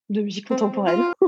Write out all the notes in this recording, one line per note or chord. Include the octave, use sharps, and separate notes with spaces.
C4
F4